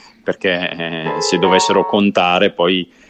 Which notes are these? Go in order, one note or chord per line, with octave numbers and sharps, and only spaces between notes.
G#4 A4 B4 C5
A4 C#5 F#5 A#5 C6